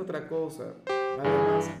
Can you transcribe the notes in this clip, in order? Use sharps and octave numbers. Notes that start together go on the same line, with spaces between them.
G4 C5
G2 E3 G#4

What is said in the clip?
otra cosa, además